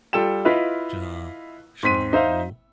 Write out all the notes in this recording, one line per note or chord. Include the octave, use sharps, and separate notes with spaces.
G3 F4 A4 G5 E7
E4 F4 B4 D#5 F5
G#2 C4 B6 D#7
D#4 C5 E5 F5